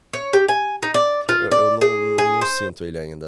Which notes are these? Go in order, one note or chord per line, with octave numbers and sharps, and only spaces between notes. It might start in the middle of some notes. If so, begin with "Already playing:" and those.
C#5
G4
G#5
D#4
D5
F4
D5
G#4
G#4
C5